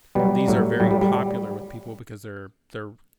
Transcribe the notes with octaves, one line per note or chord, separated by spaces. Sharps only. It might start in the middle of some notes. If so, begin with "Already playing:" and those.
B2 F#3 G3
A2 F#3
A2 F#3 G3
G3
G3